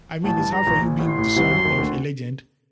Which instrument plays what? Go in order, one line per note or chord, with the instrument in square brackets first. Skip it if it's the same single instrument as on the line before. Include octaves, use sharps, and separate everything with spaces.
[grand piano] A1 A2 [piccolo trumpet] A5
[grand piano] G2
[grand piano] G2 [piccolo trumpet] A#5
[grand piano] A#1 A#2
A#1 A#2
A1 A2
[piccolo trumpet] C6
[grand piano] A1 A2
C2 C3
F#2 F#3
D#2 D#3
D2 D3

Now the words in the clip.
I mean, it's hard for you being the son of a legend.